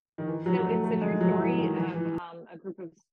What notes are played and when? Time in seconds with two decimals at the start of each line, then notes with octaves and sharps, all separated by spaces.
0.18 D#3
0.27 E3
0.46 F#3
0.65 A3
0.84 A3
1.01 G#3
1.21 F#3
1.38 E3
1.57 D#3
1.75 E3
1.94 E3